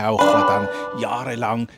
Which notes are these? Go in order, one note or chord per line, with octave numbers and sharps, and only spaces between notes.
D4 B4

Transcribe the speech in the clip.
auch äh, dann jahrelang